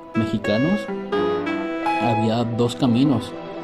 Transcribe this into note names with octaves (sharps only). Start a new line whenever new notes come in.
E4
C#5
G3
G2 F3 G#4
E4
E5 G#5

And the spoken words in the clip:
mexicanos, había dos caminos,